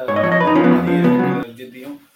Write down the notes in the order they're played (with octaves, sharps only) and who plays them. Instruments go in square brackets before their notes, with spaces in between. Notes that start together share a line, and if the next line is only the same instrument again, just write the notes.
[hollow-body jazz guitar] G#2 C#5
D#5
F3 C#5
D#5
F2 B4
D#4
F3 C#4
B3
F2
F3
C#2 B3
C#3 F#3